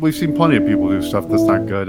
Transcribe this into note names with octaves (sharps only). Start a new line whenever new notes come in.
E2 E3 D4
A2 E3 E4